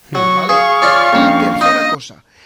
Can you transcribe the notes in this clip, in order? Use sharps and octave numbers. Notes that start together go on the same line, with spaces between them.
F#3 C#6
G#4 F5 C#6
C#4 F4 D5
F2 A#3 C#4 D4
D#4 D#5